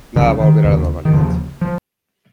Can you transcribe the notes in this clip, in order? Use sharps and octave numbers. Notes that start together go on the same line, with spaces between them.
C#2 C#3 F3
D#3
D#2 C#3
D#3
D#2 C#3 F3
F3